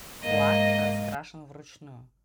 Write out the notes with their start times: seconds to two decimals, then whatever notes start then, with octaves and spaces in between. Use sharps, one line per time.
0.23 G#2 A#3 D#5